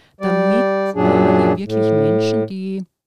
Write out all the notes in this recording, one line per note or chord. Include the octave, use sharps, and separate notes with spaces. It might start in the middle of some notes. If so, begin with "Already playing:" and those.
G3 D5
F#2 A#2 F#3 D4 G#4
A2